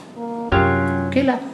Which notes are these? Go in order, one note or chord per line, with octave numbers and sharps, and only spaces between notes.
A#3
F#2 C3 F#3 C#4 F4 G4 A#4 C#5